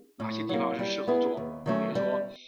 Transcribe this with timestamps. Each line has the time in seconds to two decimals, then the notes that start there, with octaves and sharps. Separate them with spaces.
0.20 A2
0.49 F#3 A#3
0.79 G3
1.07 B3 E4 G#4
1.37 D#2
1.66 D#3 F#3 A3 C#4
1.95 G3